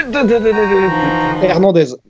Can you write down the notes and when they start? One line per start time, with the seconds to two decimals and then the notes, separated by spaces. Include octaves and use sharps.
0.14 B4
0.52 F#4 G5 A#5
0.86 E3 F3 D#4